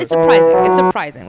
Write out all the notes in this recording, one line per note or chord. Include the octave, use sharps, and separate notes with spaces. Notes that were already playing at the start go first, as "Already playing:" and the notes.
E3
F#3